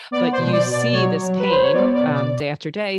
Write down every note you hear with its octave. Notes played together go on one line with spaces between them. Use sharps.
B3 D5
C5
B2
D5
B2
D5
F#3 C#5
F#3
B4
F#3 C5
C#5
B3 D5
D5
B2
D5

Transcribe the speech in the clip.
But you mm-hmm. see this pain um, day after day.